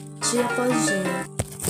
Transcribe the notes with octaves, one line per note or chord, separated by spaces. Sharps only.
G#2 G#3 A#3 D4
F2 A#2 G3 C#5
C#4 F#4 A#4 G5
D#3 D4 D#4 F5 G5
C#5 D5
G3 C4 E4 G4 C5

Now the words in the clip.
dia após dia.